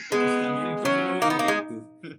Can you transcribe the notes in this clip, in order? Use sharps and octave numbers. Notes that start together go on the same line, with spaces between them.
G#3 B3
F#3 C#4
A#3 D#4
B3
A#3
G#3